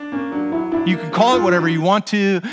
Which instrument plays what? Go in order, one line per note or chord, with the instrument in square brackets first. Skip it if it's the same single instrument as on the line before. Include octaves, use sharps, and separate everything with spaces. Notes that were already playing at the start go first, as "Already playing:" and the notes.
Already playing: [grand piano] D4
[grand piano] A#3 [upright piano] C#4
[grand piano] F#3 [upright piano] D4
[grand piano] F#3 [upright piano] E4
[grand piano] D4 [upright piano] E4
[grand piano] A#3
F#3
[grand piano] F#3 [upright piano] F4
[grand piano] D4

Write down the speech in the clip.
You can call it whatever you want to.